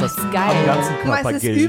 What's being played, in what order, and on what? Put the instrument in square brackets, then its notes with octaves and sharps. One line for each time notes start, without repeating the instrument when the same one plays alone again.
[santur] E6
[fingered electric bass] F#2 G3 G#3 [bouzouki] B2
[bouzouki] C#4 G4 E5
[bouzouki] C#3 C#5 G#5 [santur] D#4 B4 [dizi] A4
[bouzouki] A#3 C#4 [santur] A#5 B5
[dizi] G4